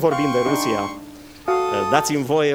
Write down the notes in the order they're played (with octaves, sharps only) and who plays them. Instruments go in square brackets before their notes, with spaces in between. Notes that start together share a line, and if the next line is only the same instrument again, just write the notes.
[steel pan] F5 [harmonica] G5 C6 C#6
[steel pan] D4 D#4
[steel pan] F#4 F5 [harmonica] A4 A5 D#6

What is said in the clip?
vorbim de Rusia, uh, dați-mi voie